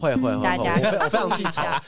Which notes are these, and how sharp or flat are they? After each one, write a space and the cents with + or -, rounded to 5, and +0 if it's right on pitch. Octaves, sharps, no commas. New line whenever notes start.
C4 -30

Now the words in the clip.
会会会，大家非常记仇一下。